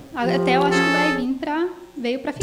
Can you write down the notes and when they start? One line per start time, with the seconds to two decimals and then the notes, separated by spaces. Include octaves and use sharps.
0.23 F3 G4
0.71 C#4 G#4 A4